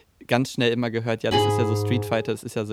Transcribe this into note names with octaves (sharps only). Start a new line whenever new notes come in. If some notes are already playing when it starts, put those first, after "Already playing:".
G#2 G#4 G#5 B5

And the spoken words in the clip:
ganz schnell immer gehört, ja, das ist ja so Street Fighter, das ist ja so